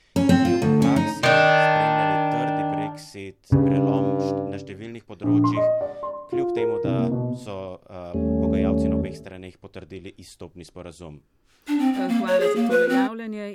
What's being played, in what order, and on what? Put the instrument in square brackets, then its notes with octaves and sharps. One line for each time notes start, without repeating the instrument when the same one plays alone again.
[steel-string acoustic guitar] C#4
C4
F4
D2
C#4
D#4
[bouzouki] D#3 D4
[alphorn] G2 [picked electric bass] C#3
[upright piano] A#1
C6
D#5
D5
C6
F4
A#4
C2
A#3
B2
[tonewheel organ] D#2 G3 A3 C#4
[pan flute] D4
C4
C4
A#3
C#5
G#4
A#3
B4
C4